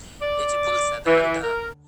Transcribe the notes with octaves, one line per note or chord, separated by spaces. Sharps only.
D5
E3
A#4